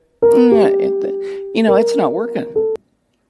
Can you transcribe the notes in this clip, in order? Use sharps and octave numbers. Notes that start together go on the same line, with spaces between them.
A#4
G4
A#4
A4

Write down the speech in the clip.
mm, you know, it's not working.